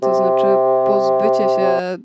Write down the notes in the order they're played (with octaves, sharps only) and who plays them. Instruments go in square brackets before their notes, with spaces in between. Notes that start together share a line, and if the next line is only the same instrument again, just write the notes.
[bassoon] C3